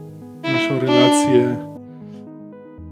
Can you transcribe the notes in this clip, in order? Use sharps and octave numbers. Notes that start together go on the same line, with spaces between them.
E4
D4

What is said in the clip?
naszą relację